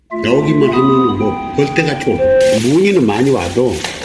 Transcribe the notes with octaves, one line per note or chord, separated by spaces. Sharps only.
A3 F4 E5
B3 B5 D#6
G5
C5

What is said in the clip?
나오기만 하면 뭐 벌떼같이 오 문의는 많이 와도